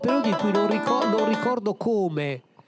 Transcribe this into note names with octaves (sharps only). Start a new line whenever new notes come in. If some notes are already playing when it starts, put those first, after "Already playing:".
Already playing: F#2 C#3 F#3 A3
E4
D4
E4
A2 E3 G3 B3 D4
E4
D4
C#4
E4
D4
D4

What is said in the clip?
periodo in cui non, ricor- non ricordo come,